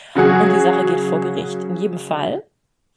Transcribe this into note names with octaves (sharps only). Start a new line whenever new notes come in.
C#3 F#3 F#4 G#4